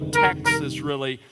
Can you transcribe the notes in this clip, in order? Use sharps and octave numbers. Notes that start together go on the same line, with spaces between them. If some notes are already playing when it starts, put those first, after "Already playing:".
Already playing: G1 F2 C3 D#3 G#3
A#4
C3 D#3 G3 A#4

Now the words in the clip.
text is really